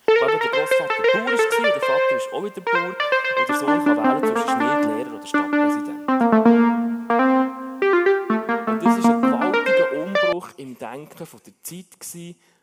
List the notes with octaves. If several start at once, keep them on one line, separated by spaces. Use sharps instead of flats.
A4
A#4
A4
A#4
C5
C5
A4
A#4
C5
A#4
A4
A#4
D5
C5
A#4
C5
D5
C5
C5
C5
D4
D4
D4
C4
A3
A#3
C4
D4
D4
D4
C4
A#3
A3
A#3
A#3
C4
G4
F4
G4
A3
A#3
A3
A#3
A#3
C4
D4
A#4
C5
D5